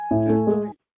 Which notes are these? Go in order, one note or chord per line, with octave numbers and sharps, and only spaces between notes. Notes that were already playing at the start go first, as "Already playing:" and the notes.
Already playing: G#5
A2
A3
G#3